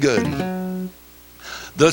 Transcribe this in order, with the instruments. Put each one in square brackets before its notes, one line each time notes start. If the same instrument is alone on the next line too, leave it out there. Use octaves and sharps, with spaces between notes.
[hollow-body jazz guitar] A#3
D3
C#3
F#3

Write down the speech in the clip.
good. The